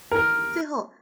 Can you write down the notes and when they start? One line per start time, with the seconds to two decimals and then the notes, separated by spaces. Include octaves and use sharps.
0.12 A#4